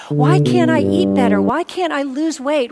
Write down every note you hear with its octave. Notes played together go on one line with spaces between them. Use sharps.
D3
B2
G2